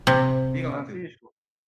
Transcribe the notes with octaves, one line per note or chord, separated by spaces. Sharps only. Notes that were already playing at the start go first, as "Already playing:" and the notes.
C3